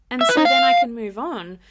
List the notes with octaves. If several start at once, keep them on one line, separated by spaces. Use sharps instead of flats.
E5
B4
D#4
F5